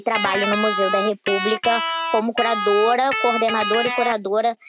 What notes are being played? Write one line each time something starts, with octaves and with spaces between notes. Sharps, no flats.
G#4
C#4
B3
A4
G#4
F#4
E4
G#4
A4
G#4
G#4
G#4
B3